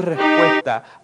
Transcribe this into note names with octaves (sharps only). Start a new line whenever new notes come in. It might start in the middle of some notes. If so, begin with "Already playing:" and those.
D#4 G4